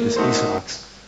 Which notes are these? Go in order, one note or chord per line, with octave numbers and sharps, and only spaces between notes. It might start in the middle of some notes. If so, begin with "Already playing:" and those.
Already playing: A#3
A3 D#4 F#4 A4 C5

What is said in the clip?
des Isaaks,